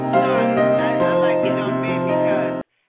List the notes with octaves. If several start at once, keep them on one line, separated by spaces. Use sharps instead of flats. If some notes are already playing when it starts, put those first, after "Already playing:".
Already playing: C3 A#3 D#4 D#5 G5
G3 C5 F5
A#3
C3 D#5
D#4
F3 C5
D#4
C3
C3
F3
D#4
C3